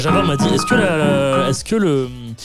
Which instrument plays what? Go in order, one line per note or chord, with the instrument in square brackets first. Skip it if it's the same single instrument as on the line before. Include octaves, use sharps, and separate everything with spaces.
[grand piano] F#2 C#3 F#3 D#6
G#2 D#3 F#3
D#6
G#2 D#3 F#3 F#6
G#2 F#3
F#3 D#6